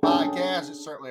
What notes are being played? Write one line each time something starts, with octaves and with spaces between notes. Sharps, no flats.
C#4 D4 G#4 A4 G5